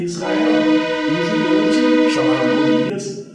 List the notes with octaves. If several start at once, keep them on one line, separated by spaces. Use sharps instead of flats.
D#4 B4